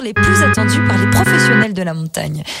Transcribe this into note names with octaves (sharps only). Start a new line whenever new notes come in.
G2 G#3 G#4 D#6
G#2 B3
C3 G#3 F#4 B4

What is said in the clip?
les plus attendues par les professionnels de la montagne.